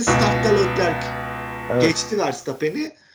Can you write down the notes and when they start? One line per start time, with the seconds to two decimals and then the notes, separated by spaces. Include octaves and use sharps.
0.07 C#2 B2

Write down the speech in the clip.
Startta Leclerc evet. geçti Verstappen'i